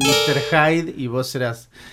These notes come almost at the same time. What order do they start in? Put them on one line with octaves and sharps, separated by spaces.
G#5 A4 D5 A#4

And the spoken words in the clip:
Mr. Hyde y vos eras